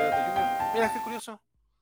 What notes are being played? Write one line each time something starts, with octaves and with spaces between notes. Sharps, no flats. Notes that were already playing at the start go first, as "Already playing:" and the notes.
Already playing: C5 D#5 F5
G5
G5
A5
A5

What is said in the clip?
Data Jr. Mira qué curioso.